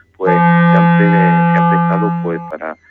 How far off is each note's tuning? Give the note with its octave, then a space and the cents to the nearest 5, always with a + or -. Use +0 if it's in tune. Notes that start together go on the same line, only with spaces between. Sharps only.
F3 -40